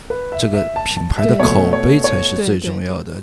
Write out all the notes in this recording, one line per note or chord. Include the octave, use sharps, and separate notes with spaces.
B4
E5
E5
A5
A5
E5
B2 A3 C#5
C#5
C#5